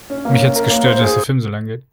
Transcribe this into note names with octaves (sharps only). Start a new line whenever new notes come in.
C#4
A#3
C#4
A#4
A#3
C5
G#4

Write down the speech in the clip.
Mich hat es gestört, dass der Film so lang geht.